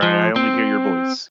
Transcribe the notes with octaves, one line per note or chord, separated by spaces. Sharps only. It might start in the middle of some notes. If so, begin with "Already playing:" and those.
F3
C4